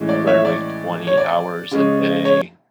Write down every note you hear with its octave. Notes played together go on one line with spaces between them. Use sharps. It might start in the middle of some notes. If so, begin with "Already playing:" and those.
Already playing: A2 E3 G#3 C#4
D5
C#5 E5
D5
C#5
D5
C#3 G#3 C#4
C#5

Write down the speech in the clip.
literally twenty hours a day